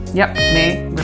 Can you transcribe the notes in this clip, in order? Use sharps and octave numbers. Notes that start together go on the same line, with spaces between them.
D#5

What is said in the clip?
Yep, May. We're